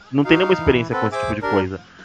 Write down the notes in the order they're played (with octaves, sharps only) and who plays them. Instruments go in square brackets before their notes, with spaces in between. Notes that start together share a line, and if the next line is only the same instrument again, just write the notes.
[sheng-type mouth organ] D#4 F5 [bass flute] F#4
[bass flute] E3
[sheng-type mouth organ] C4 A4 B4 [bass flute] F#5
[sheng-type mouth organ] G#4 E5 D6 [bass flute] C5
[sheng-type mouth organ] D4 A#4 [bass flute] G4